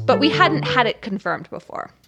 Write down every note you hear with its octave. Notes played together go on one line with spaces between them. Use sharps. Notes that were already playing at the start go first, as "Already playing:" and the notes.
Already playing: A2
G3 A4
A4
D3 A4
G4
D3
B4